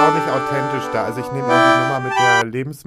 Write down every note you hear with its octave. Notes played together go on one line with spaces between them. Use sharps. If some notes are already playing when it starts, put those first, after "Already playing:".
Already playing: D4 A4 D5
G4
D4
B3
B3
E4 D5 G5
G4
A5
G4 G5 B5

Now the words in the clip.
auch nicht authentisch da. Also ich nehme ihm die Nummer mit der Lebens...